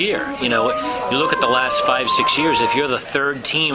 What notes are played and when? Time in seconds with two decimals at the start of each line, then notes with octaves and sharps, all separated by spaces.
0.12 C#4
0.51 D#5
0.82 B3
1.20 C5
1.68 D5
2.07 C6
2.37 A#4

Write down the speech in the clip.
year. You know, you look at the last five, six years, if you're the third team